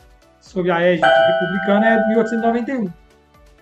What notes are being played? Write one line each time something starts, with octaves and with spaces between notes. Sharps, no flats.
E5 G5 F#6 G6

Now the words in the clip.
sob a égide republicana, é de 1891.